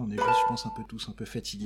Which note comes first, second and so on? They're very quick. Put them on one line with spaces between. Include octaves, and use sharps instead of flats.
B4 B5 A#4 A5